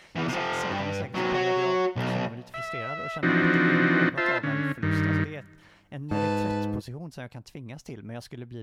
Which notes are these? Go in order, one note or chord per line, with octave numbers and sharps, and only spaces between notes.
E2 E3
C3 F3
G2
C3 F#3
F#4 C#5
B1
E5
E3 F3 C4 D4 D#4 F#4
F4 C5 E5 A5
D3 C#4
G2 D#3
G#2 B4 A5